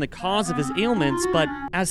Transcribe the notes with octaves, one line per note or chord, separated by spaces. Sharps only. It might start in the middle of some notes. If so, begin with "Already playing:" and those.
A#3
A#3
B3
C4
C#4
C#4
D#4
F4
F#4
D4
C#4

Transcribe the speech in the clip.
the cause of his ailments, but as